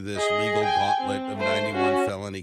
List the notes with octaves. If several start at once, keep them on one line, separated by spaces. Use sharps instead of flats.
G#4 D#5
G5 G#5
C4
A3 C5
C#4 F#4